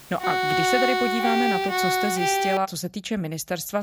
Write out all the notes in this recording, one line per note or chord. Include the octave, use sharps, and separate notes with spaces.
F#4
G4
F#4
G4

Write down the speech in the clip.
No a když se tedy podíváme na to, co jste zjistila, co se týče ministerstva